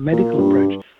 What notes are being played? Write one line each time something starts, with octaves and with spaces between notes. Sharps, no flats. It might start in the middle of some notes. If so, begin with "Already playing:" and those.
A#2
G2